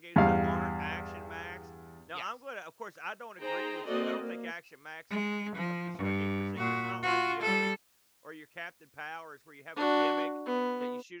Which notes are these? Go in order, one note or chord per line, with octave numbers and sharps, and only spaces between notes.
E2 G2 F5
D#4 G#4 C5 G5 A#5
A#3 C4 F#4 A4 D5 D#5
A#3
G#3
F3
G2
A#2 F#4
F4 F#4
G3 A4
D4 F#4
B3